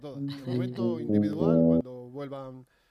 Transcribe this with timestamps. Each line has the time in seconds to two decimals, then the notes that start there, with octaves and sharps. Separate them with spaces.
0.15 C#3
0.47 B2
0.78 A#2
1.08 G#2
1.41 E2